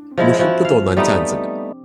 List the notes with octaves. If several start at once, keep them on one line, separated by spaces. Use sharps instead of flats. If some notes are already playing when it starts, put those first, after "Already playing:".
F3 G#3 E4
F3 E4 F#4
F5
G3 A3 B3 D#4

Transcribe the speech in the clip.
മുഷിപ്പ് തോന്നാൻ ചാൻസ് ഉണ്ട്